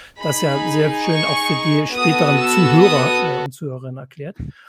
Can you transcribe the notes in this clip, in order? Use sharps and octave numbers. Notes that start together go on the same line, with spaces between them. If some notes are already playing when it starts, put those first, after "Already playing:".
D#4 G#4 B5
C#6
B3 F#4 A4 D#6
E6
D#6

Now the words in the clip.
das ja sehr schön auch für die späteren Zuhörer äh, und Zuhörerinnen erklärt.